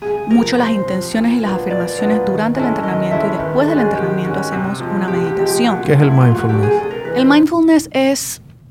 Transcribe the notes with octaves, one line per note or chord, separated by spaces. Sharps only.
C2 G#4
C3 F3 A#4
C2 C5
C3 F3
A#2
F#3 B3 D4 F4
A#2 D5
F#3 B3 D4 F4
D#3
G#3 C#4 E4 A4
D#3 D#5
G#3 C#4 E4 A4 E5
D#3 B4
A4
G#3 C#4 F#4
G#4
D#3 G4
G#3 C#4 F#4
C3
F3 G#3
C3 G4
G4
F3 G#3
G4
A#2 F#4
F4
F#3 A3 D4
E4
A#2 F4
F#4
F#3 A3 D4 G4
G#4
C3 A4
A#4
E3 G#3 B4
C5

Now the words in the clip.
Mucho las intenciones y las afirmaciones durante el entrenamiento y después del entrenamiento hacemos una meditación. ¿Qué es el mindfulness? El mindfulness es,